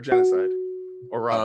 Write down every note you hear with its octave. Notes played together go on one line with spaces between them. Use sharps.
F#4